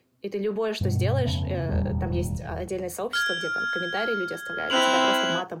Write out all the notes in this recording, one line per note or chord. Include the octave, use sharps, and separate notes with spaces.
G2 B2
F2 C#3 A3 B3
E1 D#2 A2 G3
F6 G#6
C4 E4 F#6 F7 F#7